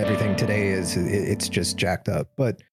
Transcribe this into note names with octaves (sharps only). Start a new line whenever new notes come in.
F#2 A3 B3 D5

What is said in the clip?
everything today is. It, it's just jacked up. But